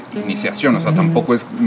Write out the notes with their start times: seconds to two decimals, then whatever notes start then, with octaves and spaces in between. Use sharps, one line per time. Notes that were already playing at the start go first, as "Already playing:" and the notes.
0.16 G#3
0.73 E3
0.87 D#3
0.96 F#3
1.01 E3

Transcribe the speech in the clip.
iniciación, o sea, tampoco es